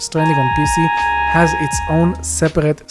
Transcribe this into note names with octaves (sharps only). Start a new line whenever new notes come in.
G#5 A#5